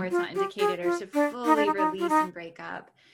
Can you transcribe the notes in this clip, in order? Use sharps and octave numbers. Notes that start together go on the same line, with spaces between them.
F4
G4
G#4
F4
D4
D#4
D4
D#4
D#4
F4
D#4